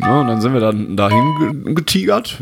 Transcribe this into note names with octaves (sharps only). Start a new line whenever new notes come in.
F#5 D6 D#6 A6
D#5 B5 C#7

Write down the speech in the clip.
Ne? Und dann sind wir dann dahin getigert.